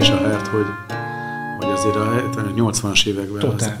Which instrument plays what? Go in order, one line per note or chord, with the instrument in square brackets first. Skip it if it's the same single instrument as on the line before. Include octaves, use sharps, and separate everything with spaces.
[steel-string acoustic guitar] C#4 D4 C5
[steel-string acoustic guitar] G3 [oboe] F4
[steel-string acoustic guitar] A#2 D3 [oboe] G#5
[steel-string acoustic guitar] C#4 [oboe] C#6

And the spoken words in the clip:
és a Hert, hogy hogy azért a 80-as években Totál.